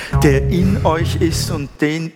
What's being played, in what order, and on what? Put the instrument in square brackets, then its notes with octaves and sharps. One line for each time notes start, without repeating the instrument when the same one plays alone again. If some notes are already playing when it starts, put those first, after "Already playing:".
[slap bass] D#1 C2 G3 [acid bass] C#3
[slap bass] G#1 F2 E3
F2 B2
D1